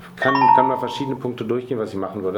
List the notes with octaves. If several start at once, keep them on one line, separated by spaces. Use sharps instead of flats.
E5
C#6
B5
A5
A#5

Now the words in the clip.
kann, kann mal verschiedene Punkte durchgehen, was ich machen würde.